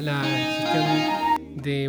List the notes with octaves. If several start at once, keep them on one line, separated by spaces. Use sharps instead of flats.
D#4 G#5
F4
D#4
A#5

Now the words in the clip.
la gestión de